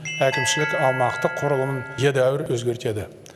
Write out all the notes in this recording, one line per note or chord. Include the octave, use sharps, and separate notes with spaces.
C7 E7 F#7
A5 G#6 B6 E7
F6 B6 C#7
F6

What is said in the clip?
әкімшілік аумақтық құрылымын едәуір өзгертеді.